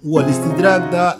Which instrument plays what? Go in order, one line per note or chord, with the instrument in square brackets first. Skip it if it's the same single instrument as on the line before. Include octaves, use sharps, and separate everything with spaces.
[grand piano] C3 F3 C4 [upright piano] G#4
[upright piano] C#4
D#4
F4
F#4
D#4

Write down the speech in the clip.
والاستدراك ده